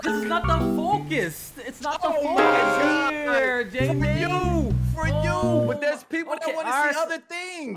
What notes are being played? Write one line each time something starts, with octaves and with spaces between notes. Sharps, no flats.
A3 G#4 A5 F#6
C2 C3 G3 C#6 D6 F6
G3 B3 E4 G4
D3
C3 D#4 G#4 C5 C#5 F5 G5
C3
C2
D3
C#2
B1
G#1
A#2